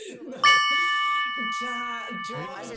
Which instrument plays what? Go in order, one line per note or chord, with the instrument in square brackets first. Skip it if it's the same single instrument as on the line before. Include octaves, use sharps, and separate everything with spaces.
[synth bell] D6 A6 C#7 F#7